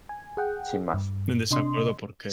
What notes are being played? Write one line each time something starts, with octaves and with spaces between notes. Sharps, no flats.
G#5
G#4 F#5 G5
G2
C3 D4 D#5 C6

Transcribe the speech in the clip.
Sin más. En desacuerdo porque.